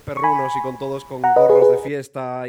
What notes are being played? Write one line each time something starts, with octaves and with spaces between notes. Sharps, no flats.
C#6
G#5 B5
F#5 A#5
B4 D#5
G#4 B4
G#4 B4